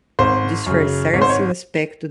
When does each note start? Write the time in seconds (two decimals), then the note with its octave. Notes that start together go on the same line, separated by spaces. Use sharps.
0.19 G#1 C5
0.66 F#2 C#3
1.14 G#1 C#5
1.22 C5
1.29 C#5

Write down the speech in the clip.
disfarçar-se o aspecto